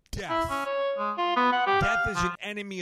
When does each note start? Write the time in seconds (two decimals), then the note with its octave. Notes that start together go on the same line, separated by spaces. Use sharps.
0.30 E4
0.50 C#4
0.66 C#5
0.99 G#3
1.17 F4
1.36 B3
1.53 F#5
1.67 G4
1.82 F5
2.16 F3